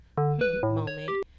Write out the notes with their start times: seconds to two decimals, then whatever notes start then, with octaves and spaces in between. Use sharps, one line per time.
0.17 D3
0.41 B4
0.63 A2
0.87 C#5
1.08 G4